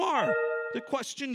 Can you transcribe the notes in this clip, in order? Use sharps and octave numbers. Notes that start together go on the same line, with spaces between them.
A5
D#5
A#4